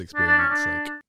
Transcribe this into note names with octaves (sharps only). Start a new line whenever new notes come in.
D4
D4
C#4
D4